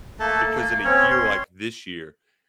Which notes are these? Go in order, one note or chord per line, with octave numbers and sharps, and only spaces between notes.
A3 A#3 A4 A5
A#3
C4 C#4 C#5
C6